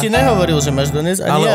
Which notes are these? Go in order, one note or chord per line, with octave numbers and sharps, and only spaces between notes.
D#1 D#2 B2 E5 G5 E7